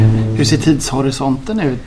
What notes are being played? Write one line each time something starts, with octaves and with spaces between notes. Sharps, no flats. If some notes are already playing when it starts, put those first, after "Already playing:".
Already playing: A2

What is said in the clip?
Hur ser tidshorisonten ut?